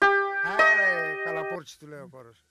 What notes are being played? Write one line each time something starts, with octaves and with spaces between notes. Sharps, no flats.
G4
D#5